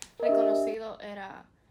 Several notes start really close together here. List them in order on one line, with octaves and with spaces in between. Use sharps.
A#4 D#5 E5 D4 G4